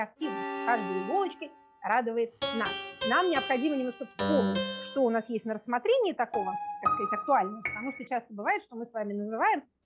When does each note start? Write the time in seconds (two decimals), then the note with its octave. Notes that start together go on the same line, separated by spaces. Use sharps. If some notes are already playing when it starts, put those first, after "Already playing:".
0.21 C#4 G4 A5
2.42 C#4
2.66 G4
3.01 C5
3.36 G4
4.19 G2
4.55 C5
6.34 G#5
6.85 D#6
7.65 C#7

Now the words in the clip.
активностью. Каждой иголочкой радует нас. Нам необходимо немножко вспомнить, что у нас есть на рассмотрении такого, так сказать, актуального, потому что часто бывает, что мы с вами называем